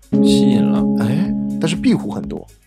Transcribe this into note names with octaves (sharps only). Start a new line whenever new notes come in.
C3 G#3 C#4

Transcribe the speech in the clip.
吸引了。哎，但是壁虎很多，